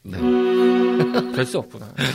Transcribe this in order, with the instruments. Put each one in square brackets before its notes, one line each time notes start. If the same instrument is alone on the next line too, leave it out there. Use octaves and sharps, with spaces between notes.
[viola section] F#3 B3 F#4